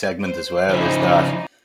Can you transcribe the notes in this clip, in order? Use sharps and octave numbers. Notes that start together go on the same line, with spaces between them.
C5
C#3 F3 D#4 E4 C5 D5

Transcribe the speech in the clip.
segment as well. Is that